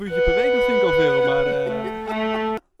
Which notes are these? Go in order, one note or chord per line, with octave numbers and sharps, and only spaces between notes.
B4 F#5
A3
A3